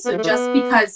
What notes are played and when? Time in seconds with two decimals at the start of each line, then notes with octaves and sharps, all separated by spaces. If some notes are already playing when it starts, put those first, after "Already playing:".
0.06 B3
0.12 F3
0.18 A3
0.24 E3
0.30 B3